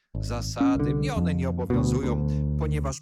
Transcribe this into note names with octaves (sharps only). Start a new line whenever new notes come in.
G#1
C#4
C2 D3
F2
D2 B2
D2